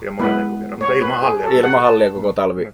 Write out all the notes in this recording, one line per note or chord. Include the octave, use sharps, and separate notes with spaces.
G#3 B3 E4 B4
C#5
B4
G#4
A4
F#5
A5